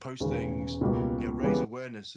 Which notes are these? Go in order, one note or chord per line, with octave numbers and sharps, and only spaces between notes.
E1 D#2 C#3
C#2 B2 G3 A#3
C#3 E3 G3 B3